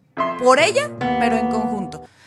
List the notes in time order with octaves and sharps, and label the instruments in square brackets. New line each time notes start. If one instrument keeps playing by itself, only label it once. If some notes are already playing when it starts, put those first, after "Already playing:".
[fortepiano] F2 E5 C6
[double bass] A#2
[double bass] D#2 [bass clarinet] A#3 [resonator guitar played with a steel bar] B3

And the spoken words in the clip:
por ella, pero en conjunto.